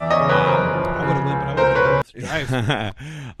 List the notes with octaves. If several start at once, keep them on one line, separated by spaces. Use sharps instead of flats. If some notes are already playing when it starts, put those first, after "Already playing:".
Already playing: E2 D5 E5
C#5 D#5
C#3
B4 C#5
F#1 A#4 C5
F3
C#3
C#2
C#2 A#4 C5
B4 C#5
C#3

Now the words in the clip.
Um, I would have went, but I wasn't even old enough to drive.